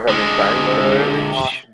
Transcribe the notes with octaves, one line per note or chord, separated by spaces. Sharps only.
D3 G#3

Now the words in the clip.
Valentine também. Bullet.